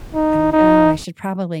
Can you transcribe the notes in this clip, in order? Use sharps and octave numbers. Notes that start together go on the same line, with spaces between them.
D#4
D#4